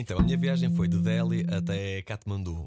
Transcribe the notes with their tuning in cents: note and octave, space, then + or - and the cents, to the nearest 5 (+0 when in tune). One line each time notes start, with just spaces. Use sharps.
F3 -30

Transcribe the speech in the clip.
Então, a minha viagem foi de Delhi até Kathmandu.